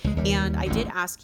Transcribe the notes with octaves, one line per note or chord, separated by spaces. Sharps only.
C#2 G#3
D#2 G3
A1 D2 D3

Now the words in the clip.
And I did ask